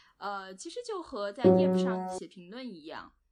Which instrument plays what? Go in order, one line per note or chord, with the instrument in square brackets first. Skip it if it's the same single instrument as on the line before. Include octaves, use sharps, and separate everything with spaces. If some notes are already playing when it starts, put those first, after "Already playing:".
[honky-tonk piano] F#3